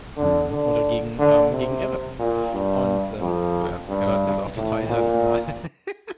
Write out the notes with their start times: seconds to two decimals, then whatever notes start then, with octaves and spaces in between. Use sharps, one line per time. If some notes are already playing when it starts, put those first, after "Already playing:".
0.17 D3
0.50 D3
1.18 D3
1.51 C3
2.19 A#2
2.53 G2
3.20 F2
3.89 G2
4.56 A2
4.89 A#2